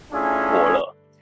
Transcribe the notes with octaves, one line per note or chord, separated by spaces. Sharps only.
A3 C#4 D4 E4 F4 G#4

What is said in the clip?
活了。